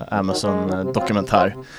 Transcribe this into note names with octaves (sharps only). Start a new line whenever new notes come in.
F2
D#3 F#3
F2 G#3
D#3 F#3
C3
F#3 C4 F4
C3
F#3 C4 F4
C3